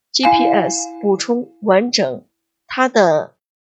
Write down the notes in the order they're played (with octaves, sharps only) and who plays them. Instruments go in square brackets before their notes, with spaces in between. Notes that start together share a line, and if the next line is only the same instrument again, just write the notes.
[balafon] E4 F5 G#5